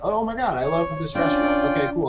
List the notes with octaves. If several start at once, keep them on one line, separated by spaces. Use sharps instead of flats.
C#5
C#4 D4 F4 D5 G5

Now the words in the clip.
Oh my God, I love this restaurant. Okay, cool.